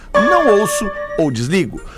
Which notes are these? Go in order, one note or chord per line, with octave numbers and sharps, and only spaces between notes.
D5 C#6 G#6